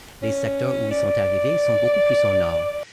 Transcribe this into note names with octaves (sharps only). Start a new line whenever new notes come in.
C#4
D5